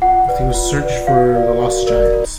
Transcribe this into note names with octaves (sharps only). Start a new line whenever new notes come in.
F4 F#5
B4 D5
F4
B4 D5
F#4 F5
A#4 D5
F#4
A#4 D5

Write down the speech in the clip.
I think it was Search for the Lost Giants.